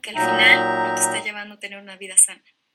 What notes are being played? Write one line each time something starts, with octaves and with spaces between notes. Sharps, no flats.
A#2 F#3 D#4 E5 G5 A#5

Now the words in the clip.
Que al final no te está llevando a tener una vida sana.